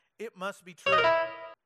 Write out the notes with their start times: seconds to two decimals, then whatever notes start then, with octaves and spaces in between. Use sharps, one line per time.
0.87 C#5
0.92 D#5
0.98 A#4
1.04 E4